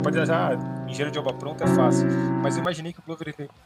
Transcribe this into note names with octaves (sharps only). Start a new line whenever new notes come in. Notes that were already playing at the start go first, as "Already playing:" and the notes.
Already playing: C3 D#3 F#3
C3 F#3 C#4 E4